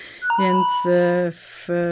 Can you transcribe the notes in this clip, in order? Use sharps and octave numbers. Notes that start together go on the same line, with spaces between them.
F#6
A#5
B5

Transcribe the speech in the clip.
więc e, w